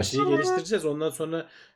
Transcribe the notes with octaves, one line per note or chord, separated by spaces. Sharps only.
G#4
F#4
E4
D#5
F#4